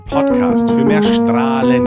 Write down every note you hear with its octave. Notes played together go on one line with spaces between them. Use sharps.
C#4
B3
A#3
A#3
G#3
A#3
B3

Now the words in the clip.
Podcast für mehr Strahlen